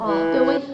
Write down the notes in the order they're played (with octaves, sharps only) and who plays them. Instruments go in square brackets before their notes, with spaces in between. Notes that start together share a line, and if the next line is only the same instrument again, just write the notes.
[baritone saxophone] E3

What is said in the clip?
哦对我